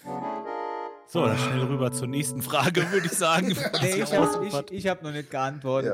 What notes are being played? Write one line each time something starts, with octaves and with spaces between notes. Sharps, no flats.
C#3 F#3 B3 D4
A3 C#4 D4 E4 G#4
D4 F4 G#4 A#4 D#5
C3 B3 A4 C#5 B5 E6
D4 G#4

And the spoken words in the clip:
So, dann schnell rüber zur nächsten Frage, würde ich sagen. nee, ich habe ich, ich hab noch nicht geantwortet.